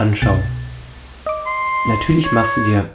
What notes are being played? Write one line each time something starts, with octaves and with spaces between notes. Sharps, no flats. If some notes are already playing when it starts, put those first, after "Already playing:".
C2 B2 A6
D#5 D6
C6
C#5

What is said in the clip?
anschauen. Natürlich machst du dir